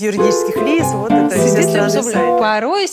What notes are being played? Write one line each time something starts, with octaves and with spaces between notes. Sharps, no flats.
F4 F#4 G#4 A4 B4
E4 F4 G#4 A4 C5 E5
C3 D5 G#5
D3 A#3 D4 C5 D5 F#5
E3 A3 G4 G#4
A#3 F4 B4 F#5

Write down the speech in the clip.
юридических лиц. Вот это все странные сайты. Порой